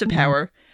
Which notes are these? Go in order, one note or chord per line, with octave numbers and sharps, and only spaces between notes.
A3
E3
D3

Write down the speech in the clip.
of power,